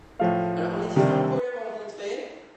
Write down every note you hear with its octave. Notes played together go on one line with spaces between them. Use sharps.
A2 F3 A3 F5
C3 D#3 G3 D4